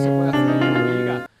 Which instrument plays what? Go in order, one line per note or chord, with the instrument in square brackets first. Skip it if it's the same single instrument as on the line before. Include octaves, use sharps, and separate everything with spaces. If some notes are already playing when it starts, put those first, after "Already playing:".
Already playing: [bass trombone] C#3 [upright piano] C#4
[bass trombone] C3 [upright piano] D4
[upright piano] D#4
F4
[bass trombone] B2 [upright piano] F4